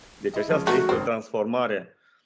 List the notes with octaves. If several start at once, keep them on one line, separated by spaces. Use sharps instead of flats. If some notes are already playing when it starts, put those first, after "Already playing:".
E4 D#5
F3 G#3 C#4
D#3 F#3 A3 F#4
G#1 C#2 C4 A#4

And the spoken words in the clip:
Deci aceasta este o transformare